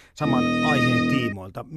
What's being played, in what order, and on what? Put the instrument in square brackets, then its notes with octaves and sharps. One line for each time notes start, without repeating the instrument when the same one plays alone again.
[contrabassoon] E1 [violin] D#5